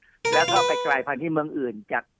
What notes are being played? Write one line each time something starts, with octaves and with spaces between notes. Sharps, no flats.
A#4
B4
F5
F4
B4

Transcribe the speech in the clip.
แล้วก็ไปกลายพันธุ์ที่เมืองอื่นจาก